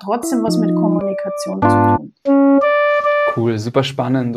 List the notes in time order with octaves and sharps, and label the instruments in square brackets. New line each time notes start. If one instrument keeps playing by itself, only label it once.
[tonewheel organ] E4
F3 D#4
D5
[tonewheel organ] G#2 B3 [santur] D4 F4
[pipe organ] C#4
D5
D5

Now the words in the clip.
trotzdem was mit Kommunikation zu tun. Cool, super spannend.